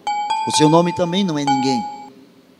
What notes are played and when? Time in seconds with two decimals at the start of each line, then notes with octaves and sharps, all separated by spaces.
0.07 G#5
0.30 A5
0.54 A5
1.47 G#5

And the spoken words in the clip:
O seu nome também não é ninguém.